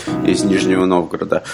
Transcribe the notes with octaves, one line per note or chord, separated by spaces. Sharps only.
C#2 B2 F#3 D#4
E4
D#4
B2 F#3 D4